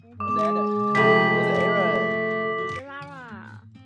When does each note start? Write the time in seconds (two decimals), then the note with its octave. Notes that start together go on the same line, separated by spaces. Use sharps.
0.20 G#3 D6
0.95 F2 C3 A3 B6 F#7